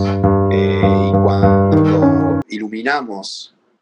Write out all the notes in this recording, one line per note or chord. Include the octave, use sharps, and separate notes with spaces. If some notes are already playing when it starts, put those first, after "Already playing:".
Already playing: G2
G2
G3
G2
G2
G2
D#3
C#4